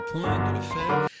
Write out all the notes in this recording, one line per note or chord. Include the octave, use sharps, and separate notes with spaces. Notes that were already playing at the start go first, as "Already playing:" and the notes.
Already playing: A#4 A#5
G1 G2 D3 F#3
C6
B5
D3 F#3 A#4 A#5